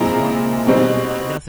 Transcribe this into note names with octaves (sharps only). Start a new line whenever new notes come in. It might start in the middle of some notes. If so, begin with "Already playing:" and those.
Already playing: A#2 F3 G#3 C4 E4 A#5
B2 G3 C4 D#4